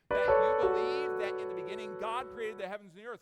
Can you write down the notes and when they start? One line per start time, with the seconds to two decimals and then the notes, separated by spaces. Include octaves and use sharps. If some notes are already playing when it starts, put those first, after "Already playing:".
0.11 B4 D5
0.28 A4 C#5
0.63 F#4 A4